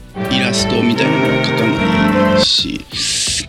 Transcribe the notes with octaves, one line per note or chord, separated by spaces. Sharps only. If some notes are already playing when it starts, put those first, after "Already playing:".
A2 G3 G4
A4
C3 D#3 A3 A#4
G2 F3 A3
C5